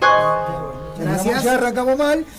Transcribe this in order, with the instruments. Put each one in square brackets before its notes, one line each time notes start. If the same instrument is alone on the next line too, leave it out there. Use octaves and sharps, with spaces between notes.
[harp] G#4 C5 D#5 G#5 C#6 F#6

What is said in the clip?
ya, Gracias. arrancamos- ya arrancamos mal.